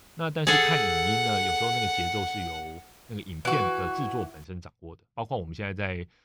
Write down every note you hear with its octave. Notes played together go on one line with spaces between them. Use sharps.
G#4 A4 F#5
E3 F#4